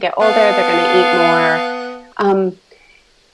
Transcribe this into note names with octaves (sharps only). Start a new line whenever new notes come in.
B3 F5 A5